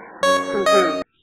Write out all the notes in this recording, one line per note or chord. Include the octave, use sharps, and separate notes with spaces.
F#2 C#5
F#2 D#5